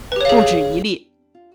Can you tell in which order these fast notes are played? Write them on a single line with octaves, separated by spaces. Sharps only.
B4 G4 C#5 F5 G#4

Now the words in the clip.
不止一例，